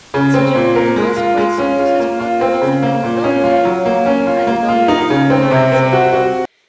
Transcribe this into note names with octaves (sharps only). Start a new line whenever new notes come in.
C#3
C4
A#2
A#4
G#3
F4
G#3
C#4
F4
A#3
F4
C4
C#3
A#3
A#2
C#4
F4
F#3
A#3
C#4
F4
A#3
F4
D#4
C#3
C4
C3
C4
F#4
F#4